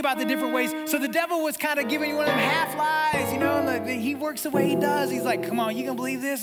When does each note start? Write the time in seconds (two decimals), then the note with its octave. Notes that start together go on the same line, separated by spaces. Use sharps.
0.12 D#4
1.79 G#2 G#3 E4 A#4
2.27 C3 D#3 F3 C4 C#4 C#5 D5 B5
3.13 G2 A#3 G#4 C#5
3.41 E4
4.53 B2 E3 F3 G3 G#3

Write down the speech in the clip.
about the different ways. So the devil was kind of giving you one of them half lies, you know, and the, the, he works the way he does. He's like, come on, you can believe this?